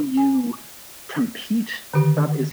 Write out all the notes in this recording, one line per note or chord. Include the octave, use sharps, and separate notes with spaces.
G#5
D3 D#3 G4